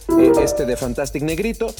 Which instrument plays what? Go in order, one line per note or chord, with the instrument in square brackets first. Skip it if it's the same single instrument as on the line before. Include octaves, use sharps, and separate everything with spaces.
[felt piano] E4
G4
A#4
D5